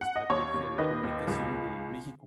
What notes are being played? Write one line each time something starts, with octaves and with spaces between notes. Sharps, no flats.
F#5
D#5
D#2 C#5
D#2
D#3 B4 D#5
D#2
C#2